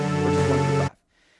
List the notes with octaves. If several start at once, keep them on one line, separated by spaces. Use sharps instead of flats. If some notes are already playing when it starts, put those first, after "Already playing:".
Already playing: F#2 D3 A4
F#2 C#3 A4